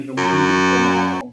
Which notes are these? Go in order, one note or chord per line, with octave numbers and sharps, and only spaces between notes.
F#2